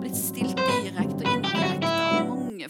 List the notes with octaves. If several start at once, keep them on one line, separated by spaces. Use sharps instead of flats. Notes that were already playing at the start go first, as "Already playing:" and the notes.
Already playing: G2 F#3 C4 F#4
A1
G2 F#3 C4 F#4
C5
A1 B4
G2 D3 F#3 C4
A1 B4
G4
G2 D3 F#3 C4 E4
F#4
A2 E4
F#3 B3 D4 F#4